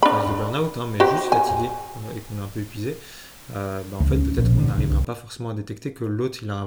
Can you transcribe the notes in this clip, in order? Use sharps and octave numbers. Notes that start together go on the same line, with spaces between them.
D4 B5
F#4 G4 C5
G#5
C#2
C#4
A#1
D3
C2